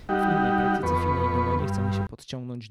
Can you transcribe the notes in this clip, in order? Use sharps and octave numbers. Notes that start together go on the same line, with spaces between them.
G3 D#4 F#4 G4
F2 B3 B4 C#6
G2